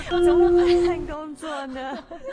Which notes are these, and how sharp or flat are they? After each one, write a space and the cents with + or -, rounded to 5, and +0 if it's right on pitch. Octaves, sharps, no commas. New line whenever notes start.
F4 +0 F5 +20